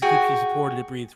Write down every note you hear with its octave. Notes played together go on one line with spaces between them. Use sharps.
F#4 G#4 G5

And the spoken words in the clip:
It keeps you supported. It breathes.